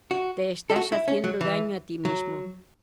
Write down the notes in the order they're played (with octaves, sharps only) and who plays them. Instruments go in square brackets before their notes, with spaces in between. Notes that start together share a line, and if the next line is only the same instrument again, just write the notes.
[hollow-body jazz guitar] F#4
A4
F#4
E4
C#4
F#3
E3
F#3